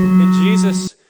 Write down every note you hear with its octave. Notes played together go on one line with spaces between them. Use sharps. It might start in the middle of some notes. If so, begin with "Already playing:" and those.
Already playing: F#3